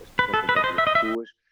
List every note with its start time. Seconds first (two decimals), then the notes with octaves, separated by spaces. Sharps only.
0.19 B4
0.34 A4
0.49 B4
0.56 D#5
0.64 C5
0.78 E5
0.87 D#5
0.95 E5